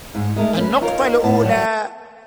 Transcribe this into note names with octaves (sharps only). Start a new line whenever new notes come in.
G#2
G#3 A3 A#4
C#4 B4
D#4 F4 A#4 C#5
A2 A5
F#3 G3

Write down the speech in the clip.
النقطة الأولى